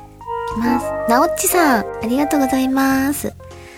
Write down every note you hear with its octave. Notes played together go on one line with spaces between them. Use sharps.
A#4 A#5 B5
C#4 E4 A#4 A5
D#5
G4 C5 F5
A#4
E5 G5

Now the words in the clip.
きます。なおっちさん、ありがとうございます。